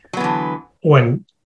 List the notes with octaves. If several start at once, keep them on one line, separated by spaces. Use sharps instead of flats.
D3 E3 F#3 B3